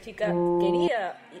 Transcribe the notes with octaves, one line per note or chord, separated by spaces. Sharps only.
F3